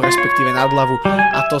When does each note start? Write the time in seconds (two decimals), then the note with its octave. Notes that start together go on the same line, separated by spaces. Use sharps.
0.03 F4
0.18 C#5
0.57 A#4
1.05 G3
1.19 G#5
1.33 E5